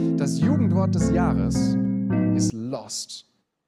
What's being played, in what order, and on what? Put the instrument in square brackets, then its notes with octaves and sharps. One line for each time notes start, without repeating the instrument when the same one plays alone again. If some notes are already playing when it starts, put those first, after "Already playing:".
Already playing: [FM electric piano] E3 A3 C4 E4
G#2 D#3 F#3 A#3
C#2 C3 F3 A3 C4
A#2 G3 C4
A2 F#3 B3 D#4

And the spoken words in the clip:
Das Jugendwort des Jahres ist lost.